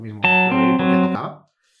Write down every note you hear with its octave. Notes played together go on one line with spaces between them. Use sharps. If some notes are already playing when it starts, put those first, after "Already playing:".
F#3 A5
C4
F#3